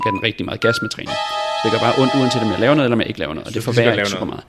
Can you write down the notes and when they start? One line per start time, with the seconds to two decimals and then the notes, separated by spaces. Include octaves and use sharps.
0.01 B5
0.15 D#7
0.63 F6
1.08 D#5 E5 G#5 A5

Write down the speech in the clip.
gav den rigtig meget gas med træning. Så det gør bare ondt, uanset om jeg laver noget, eller om jeg ikke laver noget. Og det forværrer ikke super meget.